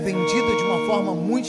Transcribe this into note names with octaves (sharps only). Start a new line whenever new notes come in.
A#4 C#6